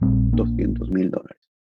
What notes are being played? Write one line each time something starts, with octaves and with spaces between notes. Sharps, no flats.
A#1 A#2 G3 C4
A#3 D4